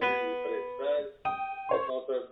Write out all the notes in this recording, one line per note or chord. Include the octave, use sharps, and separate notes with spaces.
B3 B4
G5 D#6
C5 C#5 C6